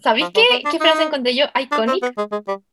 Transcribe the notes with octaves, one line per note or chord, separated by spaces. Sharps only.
F3
G3
B3
D4
D#4
D4
C4
B3
G#3
G#3
G3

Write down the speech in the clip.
¿Sabéis qué, qué frase encontré yo? Iconic.